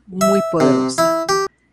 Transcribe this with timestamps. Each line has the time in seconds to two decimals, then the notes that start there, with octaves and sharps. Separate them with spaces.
0.21 E5
0.60 C3
0.98 E4
1.29 G4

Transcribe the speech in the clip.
muy poderosa.